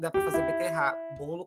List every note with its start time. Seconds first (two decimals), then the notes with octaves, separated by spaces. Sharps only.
0.14 G4
0.34 E4